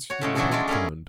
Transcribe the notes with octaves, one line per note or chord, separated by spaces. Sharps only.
F#4 C#5
A2 C#3 G#3
E3 F#3 D4 F#4 G#4 A4
F#3 G#3 F4 D5
A3 C#4 E4 G#4 A#4